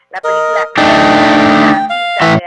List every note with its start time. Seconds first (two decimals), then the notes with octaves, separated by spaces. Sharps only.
0.24 A#4 D#5
0.78 A3 D4 D#4 G5
1.90 F5
2.22 A2 E3 E5